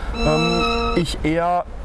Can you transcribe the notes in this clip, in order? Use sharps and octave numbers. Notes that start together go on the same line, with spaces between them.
A#3 E6